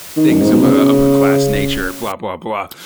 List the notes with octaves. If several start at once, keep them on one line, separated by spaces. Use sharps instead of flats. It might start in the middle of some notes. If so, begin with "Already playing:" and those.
D#3
F#2
G#2
B2
C#3